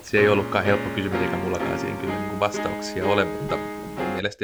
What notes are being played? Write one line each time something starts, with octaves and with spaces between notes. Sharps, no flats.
A#2 G#3 C#4
A#2 G#3 C#4
C3 F3 A#3 C#4 F4
C3 F3 A#3 C#4 F4
G#3 D#4 G#4
G#3 D#4 G#4
G#3 D#4 G#4
G#3 D#4 G#4
F#3 C4 F4 G#4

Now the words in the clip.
se ei ollutkaan helppo kysymys, eikä mullakaan siihen kyllä niin kuin vastauksia ole, mutta mun mielestä